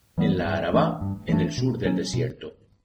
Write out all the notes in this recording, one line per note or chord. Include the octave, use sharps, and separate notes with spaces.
E3 G3 B3
G2
E3 A3 D4
G2
E3 A3 D4
B2
F#3 C#4
B2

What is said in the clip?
en la Arabá, en el sur del desierto.